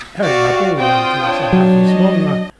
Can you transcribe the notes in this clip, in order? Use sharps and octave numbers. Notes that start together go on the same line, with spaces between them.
F#4 G4 D5 F5
C4 F4 G5 D#6
D4 C#5
F#3
D#5